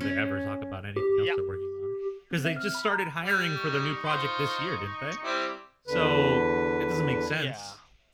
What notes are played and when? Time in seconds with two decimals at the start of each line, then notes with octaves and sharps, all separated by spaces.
0.01 C#4
0.96 G4
2.31 C4
2.45 E5
2.56 F6
2.75 B5
2.90 A#5
3.24 G3
3.58 D#4 C#6
4.05 F4 C5
5.24 G3 C4 E4 D6
5.88 E2 D3 B4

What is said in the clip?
they ever talk about anything else Yeah. they're working on. Because they just started hiring for their new project this year, didn't they? So it doesn't make sense Yeah.